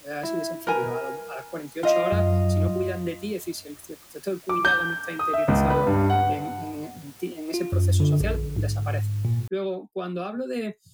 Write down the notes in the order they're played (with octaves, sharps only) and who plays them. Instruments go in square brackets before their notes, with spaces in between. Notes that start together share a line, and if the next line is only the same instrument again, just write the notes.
[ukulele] E4
A#4 B4 G#5
[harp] F4 D#5 F5
[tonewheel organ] F#2
[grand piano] D6
G6
D#6
E5
C#2
B4
G2
F#5
[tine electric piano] F4
F#2
D3
A#1
G#2
A#2